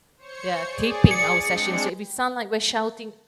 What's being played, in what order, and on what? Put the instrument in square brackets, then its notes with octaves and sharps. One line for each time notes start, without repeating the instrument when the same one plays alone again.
[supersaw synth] C5 C#5 C#7
G#4 D5
[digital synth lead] C#7
[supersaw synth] G#3 C4 D4